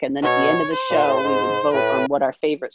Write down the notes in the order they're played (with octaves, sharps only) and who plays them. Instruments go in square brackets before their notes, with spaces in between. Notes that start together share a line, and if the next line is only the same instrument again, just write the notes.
[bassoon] B2 [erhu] C#5
[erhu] C5
[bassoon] A#2
A2
G#2
[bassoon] A2 [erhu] B4